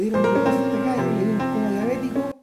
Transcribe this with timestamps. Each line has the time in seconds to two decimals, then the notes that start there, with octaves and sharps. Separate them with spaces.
0.14 A#2 F3 C5
0.24 A#4
0.35 C#4
0.46 C4
0.98 C3 F3
1.40 C4
1.81 A#2 F3
2.16 C#4